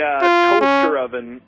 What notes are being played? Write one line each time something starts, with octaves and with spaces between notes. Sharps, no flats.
F4
C#4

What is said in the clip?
uh, toaster oven